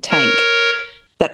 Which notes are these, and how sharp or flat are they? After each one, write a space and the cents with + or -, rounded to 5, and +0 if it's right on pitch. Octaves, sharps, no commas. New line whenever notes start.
A#4 +0 C#5 +0